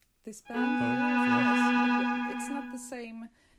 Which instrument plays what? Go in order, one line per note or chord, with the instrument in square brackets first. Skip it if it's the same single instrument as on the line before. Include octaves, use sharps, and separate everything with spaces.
[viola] B3 G#5